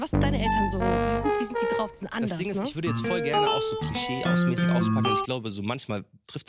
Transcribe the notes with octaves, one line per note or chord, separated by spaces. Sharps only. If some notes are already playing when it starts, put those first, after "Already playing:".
G1
A5
A#3
G#4
A#4
A#2
A#3
G#4
A4
D#2
B3
F3
F3
A2
G4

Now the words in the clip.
Was sind deine Eltern so? Wie sind, wie sind die drauf? Die sind anders, Das Ding ist, ne? ich würde jetzt voll gerne auch so klischee-ausmäßig auspacken und ich glaube, so manchmal trifft